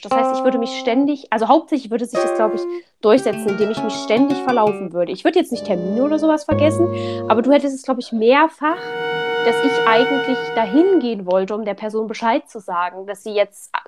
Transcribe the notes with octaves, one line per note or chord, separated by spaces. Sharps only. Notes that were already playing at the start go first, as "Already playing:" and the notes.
C4
F4 G4 C#5 D#5
G4
A3
A#4
E5
C#4
C#6
C#4
F#4
D6
G3
D2 G2 G#3 D5
G#2 A#3 F4 C#5
A#4 F#5